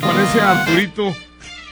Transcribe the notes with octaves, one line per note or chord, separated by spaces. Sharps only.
D#3 G3 A#3 B3 F4 D#5
F#5
G#3 A#3 C5